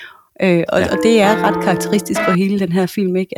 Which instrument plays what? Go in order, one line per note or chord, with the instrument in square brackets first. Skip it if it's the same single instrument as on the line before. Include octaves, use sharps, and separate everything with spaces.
[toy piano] D#4 B4 C6
[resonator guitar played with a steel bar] F3 A4
[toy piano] E4 C#5 D#6
D#5
[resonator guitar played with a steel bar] G#3 E4 E5